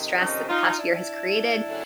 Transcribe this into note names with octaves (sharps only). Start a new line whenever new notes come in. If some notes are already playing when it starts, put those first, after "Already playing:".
Already playing: F2 C3 D#3
C#4 D#4
D#4 F4
F4
D4 E4
C#3 F#3 A3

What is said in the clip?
stress that the past year has created.